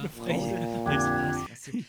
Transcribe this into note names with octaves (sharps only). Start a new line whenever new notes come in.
A#2
F2 D3 F3 G4 F#6 G#6